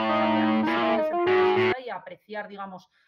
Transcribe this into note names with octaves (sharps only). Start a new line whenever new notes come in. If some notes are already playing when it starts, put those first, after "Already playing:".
Already playing: A2
D#4
D#4
A#2 E4
F4
E4
D#4
F4
G#2 F#4
A2 F#4